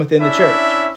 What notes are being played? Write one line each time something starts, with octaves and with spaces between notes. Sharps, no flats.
C#4 D4 E4 E5